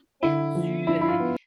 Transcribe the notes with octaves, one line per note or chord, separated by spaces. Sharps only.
D3 E4
F3
D4 E4
E4
F4
B3